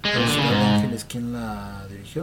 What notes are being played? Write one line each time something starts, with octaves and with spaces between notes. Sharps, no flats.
G#3
A#2
D3
C#3
G#2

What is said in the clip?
A ver, Ciudad de Ángeles, ¿quién la dirigió?